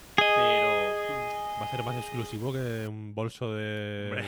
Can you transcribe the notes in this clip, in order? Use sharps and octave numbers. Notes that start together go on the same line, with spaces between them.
G#4 D#5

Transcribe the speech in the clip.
Pero Va a ser más exclusivo que un bolso de Hombre.